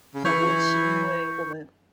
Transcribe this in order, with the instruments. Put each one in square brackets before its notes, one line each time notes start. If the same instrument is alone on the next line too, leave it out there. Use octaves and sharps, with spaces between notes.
[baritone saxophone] C#3
[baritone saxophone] E3 [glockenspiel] C#6 G6 C#7